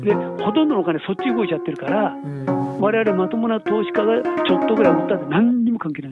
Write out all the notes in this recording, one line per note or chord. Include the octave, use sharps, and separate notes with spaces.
F3 C4 A#4
G#4
F#4
F#4
F4
C#4
C#3 F#3 C#4
D#4
F4
D#4
F4
D#4
C#4
D#4
C#4
F3 C4 D#4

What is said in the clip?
で、ほとんどのお金、そっち動いちゃってるから、うん、我々まともな投資家がちょっとぐらい売ったって何にも関係ない。